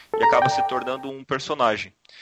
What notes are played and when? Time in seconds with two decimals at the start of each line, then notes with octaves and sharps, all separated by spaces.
0.14 A4
0.23 A#5
0.32 D5
0.42 G5